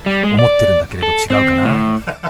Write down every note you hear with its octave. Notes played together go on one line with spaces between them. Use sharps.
G3
G#3
D5
A4
C4
A2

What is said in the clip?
思ってるんだけれど違うかな